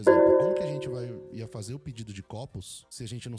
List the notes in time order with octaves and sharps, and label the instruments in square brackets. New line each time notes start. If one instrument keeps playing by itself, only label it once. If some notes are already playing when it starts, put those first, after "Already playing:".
[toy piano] E4 F#4 C5 D5